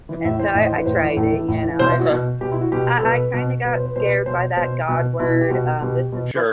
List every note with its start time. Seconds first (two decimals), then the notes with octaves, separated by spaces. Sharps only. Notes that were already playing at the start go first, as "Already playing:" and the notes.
0.09 E3
0.24 A2 E5
0.39 E3 C5
0.55 A2 D#5
0.65 C5
0.71 E3
0.76 B4
0.86 A2 C5
1.02 E3
1.17 A2 A4
1.32 E3
1.48 A2
1.63 E3
1.79 B2 C5
1.90 E4
2.00 F#4
2.10 B2
2.41 B2 G4
2.52 E4
2.61 F#4
2.72 B2 G4
2.98 A4
3.03 B2 B4
3.33 B2
3.65 B2 B4
3.75 C5
3.85 B4
3.96 B2 C5
4.06 B4
4.26 B2 C5
4.57 B2 C5
4.88 B2
5.19 B2 E4
5.41 G4
5.50 B2 F#4
5.81 B2 G4
6.12 B2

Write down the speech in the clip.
and so I, I tried it, you know, okay. I, I kind of got scared by that God word. Um, this is Sure.